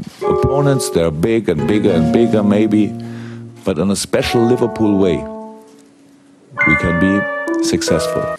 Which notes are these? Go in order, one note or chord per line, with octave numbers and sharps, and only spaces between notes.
F#4 G#4 D5 G#5 D6
A#2 G#4 B4
A#3 C#5 F#5
A3 F#4 F#5
C#4 A#4 D5 C6 F#6 C7
E4
F#2 E3 B4 D#5